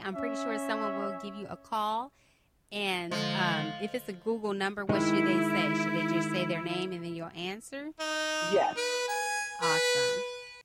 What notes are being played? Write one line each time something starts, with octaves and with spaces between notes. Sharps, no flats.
C#4 E5
D3 F3 G#3
D#3 G#3 E4
D#4
B4
G#5
B4